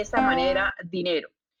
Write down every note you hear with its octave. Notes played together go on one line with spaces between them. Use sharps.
C4